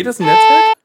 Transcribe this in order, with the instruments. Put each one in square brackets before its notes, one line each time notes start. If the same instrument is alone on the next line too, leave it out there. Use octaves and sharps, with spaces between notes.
[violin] A4